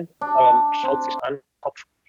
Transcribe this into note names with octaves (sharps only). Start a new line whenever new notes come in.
D4
C4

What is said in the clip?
aber man schaut sich an, Kopf,